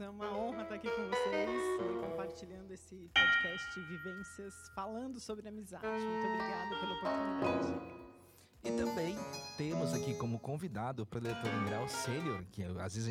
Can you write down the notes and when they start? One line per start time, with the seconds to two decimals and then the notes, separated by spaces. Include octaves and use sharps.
0.21 G#3
0.34 C5
0.51 E4
0.85 A#4
1.12 B4
1.32 D#4
1.47 F#4
1.78 A#2
2.02 E3
3.16 F6 A#6 D7 F#7 G7
5.84 A3 A#5
6.40 G4
6.72 D4 A#4
7.05 G#3 A3 C#4 F#4
7.42 F#1 F2 G#3 B4 D#7
8.65 A#2
8.85 D4
9.17 C#3
9.33 G#5
9.71 E2
9.93 G#4
11.25 A#3 B4
11.45 G3 B3 C#4 A4
11.67 G#4
11.90 E4 A#4
12.04 C4
12.20 G4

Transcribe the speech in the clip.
É uma honra estar aqui com vocês, né, compartilhando esse podcast Vivências, falando sobre amizade. Muito obrigada pela oportunidade. E também temos aqui como convidado o preletor em grau sênior, que às vezes a